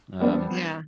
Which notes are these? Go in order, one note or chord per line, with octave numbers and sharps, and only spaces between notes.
G3 B3 C4 D4